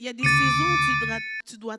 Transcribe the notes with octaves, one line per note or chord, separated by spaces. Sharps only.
D2 C#3 D6 A6 C#7 D#7